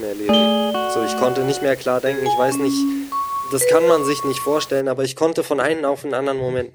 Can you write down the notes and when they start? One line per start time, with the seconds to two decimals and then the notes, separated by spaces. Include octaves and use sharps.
0.29 A3 G#4 D5 G7
0.74 F#4
2.06 G#4
2.26 G#5
2.52 C#4
3.12 C#6
3.61 B4
3.91 C#6